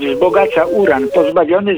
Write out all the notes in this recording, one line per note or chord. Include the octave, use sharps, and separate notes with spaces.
B4
A4
B4
C5
D5
G#4
C#5